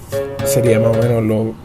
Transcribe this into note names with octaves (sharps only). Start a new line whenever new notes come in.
C#3
C#3
C#3
C#3
B2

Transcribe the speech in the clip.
sería más o menos lo